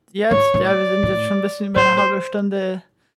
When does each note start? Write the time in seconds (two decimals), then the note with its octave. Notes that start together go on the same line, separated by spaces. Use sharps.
0.30 G#2 C#5
0.54 A2
0.67 D5
1.03 A2
1.75 A2 C5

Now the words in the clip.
jetzt, ja, wir sind jetzt schon ein bisschen über eine halbe Stunde,